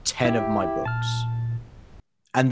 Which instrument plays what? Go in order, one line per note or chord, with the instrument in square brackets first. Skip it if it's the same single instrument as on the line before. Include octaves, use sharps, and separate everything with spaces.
[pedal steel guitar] E4 G4
[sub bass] A#2 [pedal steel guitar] A5 F6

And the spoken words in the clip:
10 of my books? And